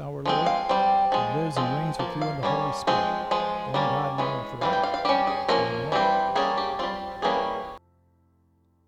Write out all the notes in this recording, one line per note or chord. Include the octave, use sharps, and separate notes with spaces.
F3 G#3 C4
F5
G3 C4
F3 G#3
F3 G#3 C4
F3 A#3
F5
G3 A#3 C#4
F3 G#3 C4
F3 G#3
G3 A#3 C#4
E3 G#3 C#4
E3 G3 C4 F5
G5
F5
F5
G3 C#4 G4
G#4
F3 A#3 C#4 A#4
E3 G3 C4
G3 A#3 C#4 G#4
G4
G3 C4 F4
E3 G3 A#3 C#4 G#4